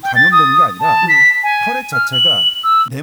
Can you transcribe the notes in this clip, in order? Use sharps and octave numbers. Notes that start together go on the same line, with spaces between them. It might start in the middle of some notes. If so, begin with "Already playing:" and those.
G5
A6
D#6
A5
B6
G#5
F6
F#7
E6